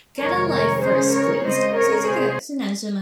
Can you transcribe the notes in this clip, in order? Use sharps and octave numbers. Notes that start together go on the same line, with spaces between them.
F2 C3 D#3 G#3 A#4 C#5
A#4 C#5
C#3 G#3 C#4 G#4 C5
A#4 C#5
C#3 G#3 C4 C5 D#5
A#4 C#5
C3 G#4 C5